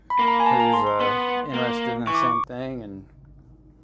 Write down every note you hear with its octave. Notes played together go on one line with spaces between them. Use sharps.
B5
A#3
A#5
G#5
A5
A#5
C6
C6
B3 C6
A#3
E3 C#6
D6
C#6